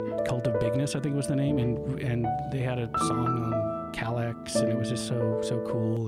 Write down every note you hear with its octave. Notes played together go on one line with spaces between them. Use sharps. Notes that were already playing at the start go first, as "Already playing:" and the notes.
Already playing: A2 A3 B4
E5
D5
D5
B4
D5
D2 D3 A3
F#5
E6
E2 E3 A3 D6
E6
E5
A2 A3 D5
B4
A4
B4
B4